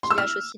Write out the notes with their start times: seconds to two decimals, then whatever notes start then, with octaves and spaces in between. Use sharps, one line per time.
0.03 C6
0.11 E6
0.18 F6